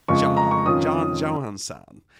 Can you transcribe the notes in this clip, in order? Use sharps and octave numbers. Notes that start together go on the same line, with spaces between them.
F2 C#3 G#3 F4 C#6
A#5
C#6
F2 D#3 C#4 F4 D#6